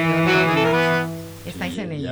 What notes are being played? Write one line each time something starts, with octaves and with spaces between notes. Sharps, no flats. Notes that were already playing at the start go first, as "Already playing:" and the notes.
Already playing: E3
F#3 F#4
G#4
A4
A#4
B3 B4